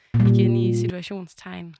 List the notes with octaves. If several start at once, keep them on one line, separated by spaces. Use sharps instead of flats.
A#2
G3
A#2